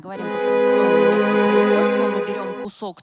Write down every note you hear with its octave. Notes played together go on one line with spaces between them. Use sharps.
G#3 C4 B4